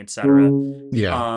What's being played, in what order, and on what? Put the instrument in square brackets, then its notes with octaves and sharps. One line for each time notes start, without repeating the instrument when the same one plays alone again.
[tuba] C#3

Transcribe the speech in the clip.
etc. yeah.